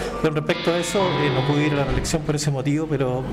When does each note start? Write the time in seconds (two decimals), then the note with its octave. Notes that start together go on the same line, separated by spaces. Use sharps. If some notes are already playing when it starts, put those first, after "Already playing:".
0.13 A#3 D6
0.52 B4 F5
1.00 C#2 G#2 F#4 G#4 B5
1.70 A2 G3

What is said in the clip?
con respecto a eso, eh, no pude ir a la reelección por ese motivo, pero